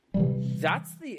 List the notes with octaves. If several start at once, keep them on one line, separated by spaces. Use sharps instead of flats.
C3 E3 G3